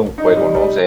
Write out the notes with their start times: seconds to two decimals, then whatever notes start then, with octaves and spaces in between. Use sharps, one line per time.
0.18 D#4
0.36 G3
0.54 G3